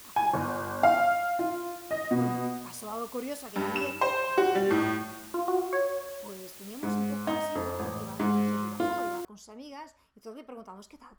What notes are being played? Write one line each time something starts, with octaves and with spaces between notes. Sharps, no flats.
G#5
G1
F5
F4
D#5
B2
G2
E7
C5
F#4
G3
A2
F4
F#4
C#5
G#2
D#4
F2
A1
G#2
F4